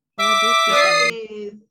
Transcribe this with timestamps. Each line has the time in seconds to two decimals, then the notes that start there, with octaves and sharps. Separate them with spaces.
0.19 E5 D6
0.70 D5 D#6 C7